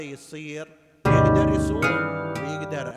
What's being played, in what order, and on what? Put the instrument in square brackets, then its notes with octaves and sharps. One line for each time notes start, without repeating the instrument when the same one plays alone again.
[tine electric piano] D2 [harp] G2 D#3 C#4 [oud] B2 G#4 [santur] G3
[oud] E3 G#4 [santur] F5 [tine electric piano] D#6 C#7
[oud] G4